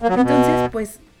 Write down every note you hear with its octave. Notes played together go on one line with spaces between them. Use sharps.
A#3
F#3
B3
B2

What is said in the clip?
Entonces, pues